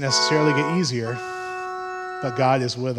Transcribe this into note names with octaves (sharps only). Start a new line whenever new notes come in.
A3 F#4 B4 F#5
F#4 E6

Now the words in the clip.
necessarily get easier, but God is with